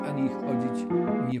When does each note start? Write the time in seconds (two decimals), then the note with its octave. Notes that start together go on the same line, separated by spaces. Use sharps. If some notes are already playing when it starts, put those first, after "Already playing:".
Already playing: G#2 F3 G3 A#3 C#4
0.39 G2 E3 A#3
0.90 G2 E3 F3 A#3
1.07 G#3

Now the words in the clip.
ani chodzić nie